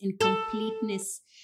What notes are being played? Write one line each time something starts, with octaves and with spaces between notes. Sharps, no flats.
A4